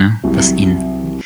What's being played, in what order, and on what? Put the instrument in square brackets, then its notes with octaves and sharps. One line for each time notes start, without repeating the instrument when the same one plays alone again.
[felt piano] C2 C3 F#3